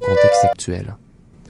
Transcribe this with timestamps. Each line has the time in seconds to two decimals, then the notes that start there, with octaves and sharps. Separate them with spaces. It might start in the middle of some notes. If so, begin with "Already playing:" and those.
0.01 B4
0.16 D5
0.31 F5